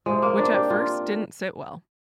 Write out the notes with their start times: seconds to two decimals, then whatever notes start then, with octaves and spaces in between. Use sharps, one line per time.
0.06 C3 F3 G#3
0.22 A#3
0.39 D4
0.54 G4
0.70 F4